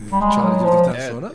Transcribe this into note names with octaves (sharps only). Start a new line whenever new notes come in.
G3
G#3
F#3
F3